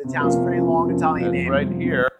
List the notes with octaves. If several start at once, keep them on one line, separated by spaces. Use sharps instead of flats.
C3
F3 A#3 C#4
C3
F3 A#3 C#4
C3
F3 A#3 C#4
C3
F3 A#3 C#4
F2
C3 D#3 G3 C4
F2
C3 D#3 G3 C4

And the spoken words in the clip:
the town. It's a very long Italian That's name. right here,